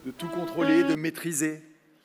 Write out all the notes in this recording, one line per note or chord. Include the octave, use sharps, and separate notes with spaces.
E4
C#4